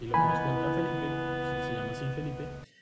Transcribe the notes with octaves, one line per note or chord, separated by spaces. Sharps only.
C#2 E3 A#3 B3 G#5 B5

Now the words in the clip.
Y lo que nos cuenta Felipe, se llama así Felipe,